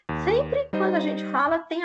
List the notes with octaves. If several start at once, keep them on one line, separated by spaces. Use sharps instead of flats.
D#2
G3 D#4 C5 D#5